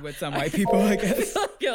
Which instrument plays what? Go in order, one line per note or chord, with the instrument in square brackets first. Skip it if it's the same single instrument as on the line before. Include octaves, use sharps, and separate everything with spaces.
[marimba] G#4 A#4 C5 E5 F5 A#5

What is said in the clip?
with some white people, I guess. You're